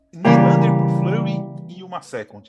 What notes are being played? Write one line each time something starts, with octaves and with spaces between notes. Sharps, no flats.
C#3 E3 G3 A#3 G4